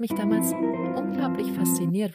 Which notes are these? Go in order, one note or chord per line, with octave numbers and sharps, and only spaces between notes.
G2 E4
F3 C4 E4
G2 E4
A#4
F3 C4 C5
F4
G2
F3 C4
G2
F3 C4